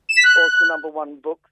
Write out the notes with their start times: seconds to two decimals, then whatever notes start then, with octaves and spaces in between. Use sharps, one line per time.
0.09 E7
0.16 B6
0.23 F#6